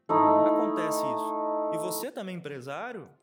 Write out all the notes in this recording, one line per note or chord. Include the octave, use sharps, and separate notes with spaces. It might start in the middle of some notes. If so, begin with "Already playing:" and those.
A3 D#4 E4